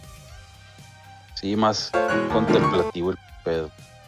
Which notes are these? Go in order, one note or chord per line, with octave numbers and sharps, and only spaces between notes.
A3 F4 C5 C#5 F5
B2 E3 G#3 C#5 F#6
D#2
C3 D#3 F3 G3 A3
D2 C#6
A3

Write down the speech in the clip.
Sí, más contemplativo el pedo.